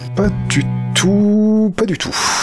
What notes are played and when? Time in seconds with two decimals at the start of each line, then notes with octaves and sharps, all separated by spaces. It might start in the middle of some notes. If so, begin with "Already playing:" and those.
Already playing: B2
0.24 F#3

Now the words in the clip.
Pas du tout, pas du tout.